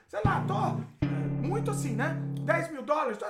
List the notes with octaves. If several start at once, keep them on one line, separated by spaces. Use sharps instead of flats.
A#2 D3 F3 G3
C#3 F3 D4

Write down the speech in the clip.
Sei lá, tô. é, muito assim, né? 10 mil dólares, tá?